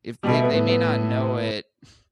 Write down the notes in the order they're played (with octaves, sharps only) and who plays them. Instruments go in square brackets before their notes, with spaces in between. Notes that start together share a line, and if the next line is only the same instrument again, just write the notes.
[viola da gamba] B2 [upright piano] G3
[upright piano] A3
B3
[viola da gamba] A2 [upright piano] B3
[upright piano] B3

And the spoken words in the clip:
if they they may not know it